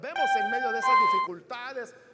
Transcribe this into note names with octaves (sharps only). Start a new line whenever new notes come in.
G5
C6